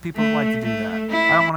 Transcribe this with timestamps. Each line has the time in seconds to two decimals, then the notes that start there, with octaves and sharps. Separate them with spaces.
0.16 A3
0.63 A3
1.11 E4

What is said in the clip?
people that like to do that. I don't want